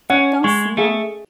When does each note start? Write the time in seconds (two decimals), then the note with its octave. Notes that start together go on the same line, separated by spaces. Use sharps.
0.10 C#4 F#5
0.44 G#3 C#6
0.77 A3 G#4